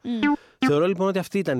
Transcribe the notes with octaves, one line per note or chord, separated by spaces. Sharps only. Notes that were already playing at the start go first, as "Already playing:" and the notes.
D4
C4